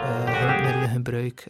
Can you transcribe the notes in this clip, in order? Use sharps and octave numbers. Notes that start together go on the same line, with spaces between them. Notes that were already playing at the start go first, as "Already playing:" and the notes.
Already playing: A2 F#3 A#3 F4
G4
F#4
G#4
G4
G#4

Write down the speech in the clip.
uh, hulpmiddelengebruik.